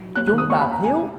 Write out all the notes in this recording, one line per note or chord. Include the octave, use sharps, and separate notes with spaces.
D#2 F#6
F#6
D#3 D#6
D#2 C#6
B5
D#2
A#5
C#3 G#5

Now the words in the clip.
chúng ta thiếu